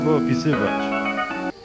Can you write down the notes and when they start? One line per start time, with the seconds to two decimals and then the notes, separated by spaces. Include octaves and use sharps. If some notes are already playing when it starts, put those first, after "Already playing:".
Already playing: E3 B3 E4
0.53 G#3 C#4 E4 B4 D#5
0.67 G#5
0.80 F#5
0.92 C#5 E5
1.05 D#5 F#5
1.17 D#5 F#5
1.30 F#3 C#4 E4 F#5 A5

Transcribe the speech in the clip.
by opisywać,